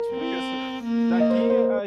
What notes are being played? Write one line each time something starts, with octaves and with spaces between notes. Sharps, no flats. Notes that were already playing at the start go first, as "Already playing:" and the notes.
Already playing: A#4
C4
A#3
D#5
C5
A#4
C5